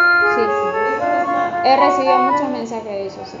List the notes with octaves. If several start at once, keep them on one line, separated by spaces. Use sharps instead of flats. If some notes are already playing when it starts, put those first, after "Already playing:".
Already playing: F4 F6
G#4
C#5
A4
F4
F4 C#6
F4
F#4 B5
F#4 A5
D4 B5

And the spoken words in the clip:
Sí, he recibido muchos mensajes de eso, sí.